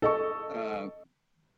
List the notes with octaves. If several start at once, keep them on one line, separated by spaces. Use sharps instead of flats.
A4 D#5 C#6